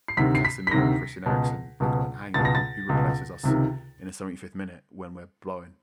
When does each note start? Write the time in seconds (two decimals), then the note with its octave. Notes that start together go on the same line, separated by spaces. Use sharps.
0.08 C7
0.17 D2 C3 D#3 B6
0.35 C7
0.45 B6
0.67 B6
0.71 D2 C3 D#3 A#6
1.26 C#2 B2
1.80 C#2 B2
2.34 C#2 B2 A6
2.45 A#6
2.55 A6
2.89 C#2 B2
3.43 C#2 C3 D#3